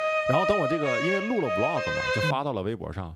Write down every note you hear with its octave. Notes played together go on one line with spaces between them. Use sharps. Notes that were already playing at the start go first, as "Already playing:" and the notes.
Already playing: D#5
C#5
D#5
C5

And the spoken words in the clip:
然后等我这个，因为录了 vlog 嘛，就发到了微博上。